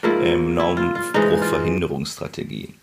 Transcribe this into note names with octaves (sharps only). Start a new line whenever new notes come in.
G#2 F3 A#3 E4
E4
F4
F4
G#2 E3 G#3 D#4
F4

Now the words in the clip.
ähm, Normbruchverhinderungsstrategie.